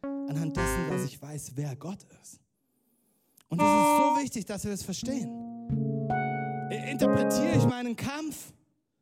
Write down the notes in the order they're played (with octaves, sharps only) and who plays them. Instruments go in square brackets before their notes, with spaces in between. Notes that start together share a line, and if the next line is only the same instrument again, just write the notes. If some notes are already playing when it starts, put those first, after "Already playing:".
[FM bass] C#4
[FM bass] G#1 [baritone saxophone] C3
[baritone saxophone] B2 [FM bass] F#3
[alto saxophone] D4 [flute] A#5
[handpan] A#3
C#3 A3
F#5
G#3 C#4 C5 D#5
B3
A#2 D3 A#4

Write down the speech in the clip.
anhand dessen, dass ich weiß, wer Gott ist? Und es ist so wichtig, dass wir das verstehen. Interpretiere ich meinen Kampf